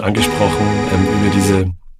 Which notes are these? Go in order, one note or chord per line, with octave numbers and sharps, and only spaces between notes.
D#2 B3 G#4 A#6 D7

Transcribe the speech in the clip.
angesprochen ähm, über diese